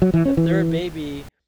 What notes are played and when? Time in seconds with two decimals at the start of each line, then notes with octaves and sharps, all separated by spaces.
0.02 F#3
0.14 E3
0.25 C#4
0.37 E3